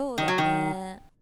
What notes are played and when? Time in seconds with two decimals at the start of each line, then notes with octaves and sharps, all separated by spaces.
0.18 D#3
0.28 F#3
0.38 D#3